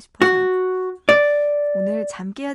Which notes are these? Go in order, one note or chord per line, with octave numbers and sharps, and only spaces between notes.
F#4
D5